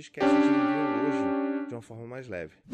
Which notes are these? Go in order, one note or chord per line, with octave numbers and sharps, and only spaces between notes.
C#4 D4 G4